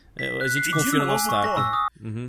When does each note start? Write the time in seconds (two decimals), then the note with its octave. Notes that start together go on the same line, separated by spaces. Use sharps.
0.19 B6
0.41 F#6
0.57 C7
0.73 D6
0.93 E6
1.09 G#5
1.29 C#6
1.44 A#6
1.57 E6
1.73 D#6